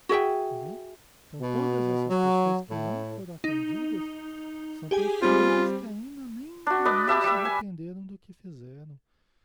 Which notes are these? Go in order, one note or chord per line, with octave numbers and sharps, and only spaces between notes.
F#4 G#4 E5 G5
B2
F#3
A2
D#4
G4 G#4 G#5
G3 C4 F4
D4 F#4
B4 D5 D#5
G4 E5 A5
G3 E5
G#5